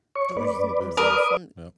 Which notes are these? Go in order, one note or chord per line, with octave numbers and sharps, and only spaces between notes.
C#5 C#6
B4 D5
A#4 B4 D5 D#6